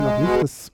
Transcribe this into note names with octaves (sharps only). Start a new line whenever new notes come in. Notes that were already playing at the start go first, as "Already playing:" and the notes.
Already playing: G#3
B2